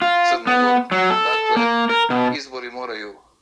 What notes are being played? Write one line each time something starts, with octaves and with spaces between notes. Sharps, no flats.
F4
B3
F#3
A4
A#3
A#4
B2